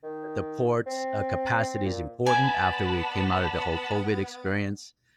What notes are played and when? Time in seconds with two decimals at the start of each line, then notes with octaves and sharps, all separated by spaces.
0.03 D#3
0.86 C4
1.84 A#2
2.26 B3 D5 G#5 A5 B5